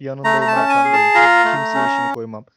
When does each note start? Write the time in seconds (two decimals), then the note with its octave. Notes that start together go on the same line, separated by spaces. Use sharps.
0.24 A3 A#5
0.41 A#5
0.48 A5
0.55 C#4
0.69 G#5
0.85 G#4
0.93 A5
1.15 F4 A#5
1.45 A3
1.75 C#4